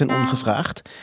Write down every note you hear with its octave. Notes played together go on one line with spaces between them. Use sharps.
C4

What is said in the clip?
en ongevraagd.